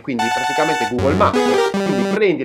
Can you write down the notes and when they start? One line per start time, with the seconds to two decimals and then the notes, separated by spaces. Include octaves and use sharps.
0.19 F#5 A5
0.98 F#2
1.33 B3 G#4
1.54 G4 A#4
1.74 G3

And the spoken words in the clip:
quindi praticamente Google Map. Quindi prendi